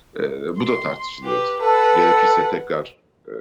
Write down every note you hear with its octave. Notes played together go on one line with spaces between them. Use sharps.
C6
G4 B4
A4 B4 F#5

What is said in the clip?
e, bu da tartışılıyordu. Gerekirse tekrar